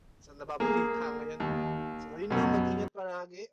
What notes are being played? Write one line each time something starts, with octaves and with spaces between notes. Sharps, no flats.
A#3 G#4
D#2
F#2 B2